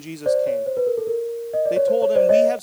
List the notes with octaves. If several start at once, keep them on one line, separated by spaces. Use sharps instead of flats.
C5 D5
C#5
C5
B4
A#4
A4
A#4
D#5
D5
C#5
C5
C#5
C5 D5
C#5 D#5